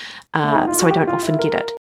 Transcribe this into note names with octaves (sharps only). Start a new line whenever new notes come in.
A3
D#4
F4
F#4
G4
F4
E4
A#4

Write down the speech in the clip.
uh, so I don't often get it.